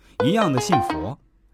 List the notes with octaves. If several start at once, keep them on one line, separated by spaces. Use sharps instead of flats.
B4
D#5
G#4
F4 G5
D#4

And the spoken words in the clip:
一样的信佛。